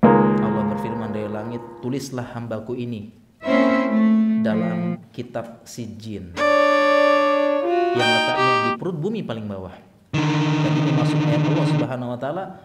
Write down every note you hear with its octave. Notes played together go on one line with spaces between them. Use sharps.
C#2 D#3 G#3 A#3
A#3 C4 C#4 E4 C5 E5
A3
F3
D4 C#5 D5
F4 F#4
D#4 G5
G4
D3 D#3